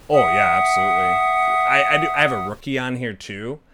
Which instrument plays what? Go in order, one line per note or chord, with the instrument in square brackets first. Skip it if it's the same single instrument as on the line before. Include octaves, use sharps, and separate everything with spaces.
[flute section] E5 F#5 D#6